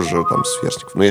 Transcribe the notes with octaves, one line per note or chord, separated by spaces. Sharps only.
F5
C6
D#6
C#6
B4